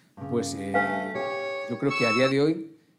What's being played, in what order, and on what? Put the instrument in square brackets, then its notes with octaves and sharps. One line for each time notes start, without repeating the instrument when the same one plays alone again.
[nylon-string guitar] G2 C#3
[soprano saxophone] A3 [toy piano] D4 B4 F5
[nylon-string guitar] G4 [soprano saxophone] C#5
[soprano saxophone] C#6 [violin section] E6